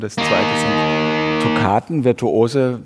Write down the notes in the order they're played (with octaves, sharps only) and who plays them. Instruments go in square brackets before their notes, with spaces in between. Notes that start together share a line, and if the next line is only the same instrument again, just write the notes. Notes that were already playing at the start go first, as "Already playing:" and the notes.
[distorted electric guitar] A#3 D#4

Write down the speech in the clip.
Das zweite sind Toccaten, virtuose